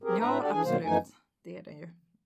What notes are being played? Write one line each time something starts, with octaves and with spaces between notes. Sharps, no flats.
C4 G4 G#4 A#4
A2 D4 B4 E5 A#5
D4 F#4 G4 A4 D5
E3 D4 G#4 G#5
F2 B2 D#3 F#3 A#3 C5
F#2 E3 F3 A3 D#4 G#5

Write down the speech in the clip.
Ja absolut, det är den ju.